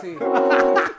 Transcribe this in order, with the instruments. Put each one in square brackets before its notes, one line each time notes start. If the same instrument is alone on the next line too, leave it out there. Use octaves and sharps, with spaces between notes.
[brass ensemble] C4 C#4 E4 F#4 A#4 C#5